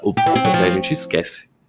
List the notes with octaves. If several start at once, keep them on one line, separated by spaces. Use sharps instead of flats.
G4
E3
C4
F#3
F3